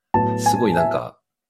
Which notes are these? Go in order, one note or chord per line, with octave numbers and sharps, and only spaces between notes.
A2 F#3 B3 A5
G#5
E5